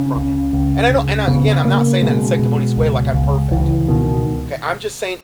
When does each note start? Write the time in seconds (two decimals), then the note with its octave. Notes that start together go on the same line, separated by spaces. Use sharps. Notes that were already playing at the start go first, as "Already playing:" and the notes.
Already playing: C#3 C#4
0.16 C#2
0.53 C#2
0.90 C#3
1.28 C#3 B3
1.64 C#3 A#3
2.02 B2 G#3
2.39 B2
2.77 C#2
3.14 C#2
3.51 C#2 E3
3.88 B2 D#3